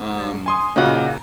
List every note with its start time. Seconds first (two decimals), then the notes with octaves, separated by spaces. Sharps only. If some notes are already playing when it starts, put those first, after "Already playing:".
0.46 G#5 C6 D#6
0.76 A#2 C#3 A#3 D#4 F#4